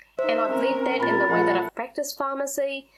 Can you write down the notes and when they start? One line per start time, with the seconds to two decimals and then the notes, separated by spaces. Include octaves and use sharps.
0.19 D#4 C5 E5
0.51 C4 C#4 A#4
1.00 A#2 B5 A6
1.30 F3 A3 F#5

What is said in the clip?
and I've lived that in the way that I've practiced pharmacy.